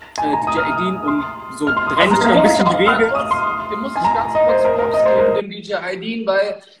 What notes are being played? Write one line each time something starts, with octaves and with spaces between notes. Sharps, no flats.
G#5
A#5
D#6
F6
D#6
C6
F6
C6
D#6
C6
A#5
F5
D#5
F5
F6
D#6
C6
G#5
A#5
A#5
D#5
C5
A#4
A#4
D#5
C5
A#4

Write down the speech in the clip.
äh, DJ Aidin und so drängt also sich noch ein bisschen die Wege. Kurz, dem muss ich ganz kurz Props geben, dem DJ Aidin, weil